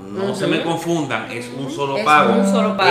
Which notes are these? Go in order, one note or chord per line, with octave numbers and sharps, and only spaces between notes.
G3